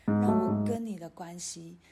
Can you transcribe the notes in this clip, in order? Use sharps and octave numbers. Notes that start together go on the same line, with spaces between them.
G#2
F#3 A3
G#2